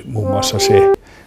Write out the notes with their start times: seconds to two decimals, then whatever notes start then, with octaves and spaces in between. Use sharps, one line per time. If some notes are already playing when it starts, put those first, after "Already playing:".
0.24 C4
0.57 G4